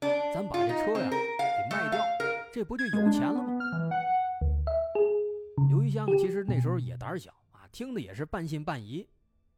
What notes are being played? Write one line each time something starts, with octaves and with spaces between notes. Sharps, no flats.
D4
F4
D#4
C4
A#4
F5
A3
F5
A#4
G#6
G#3
D4
B3
F6
E3
F#5
D2
E5
G#4
C#3
G4
B2